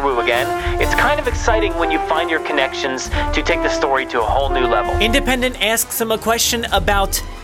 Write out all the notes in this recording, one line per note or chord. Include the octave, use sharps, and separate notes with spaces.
F4
F4
D4
E4
G4
F4
F4
D4
E4
F4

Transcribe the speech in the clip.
Wu again. It's kind of exciting when you find your connections to take the story to a whole new level. Independent asks him a question about